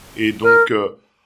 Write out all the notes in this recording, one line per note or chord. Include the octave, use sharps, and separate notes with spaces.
A#4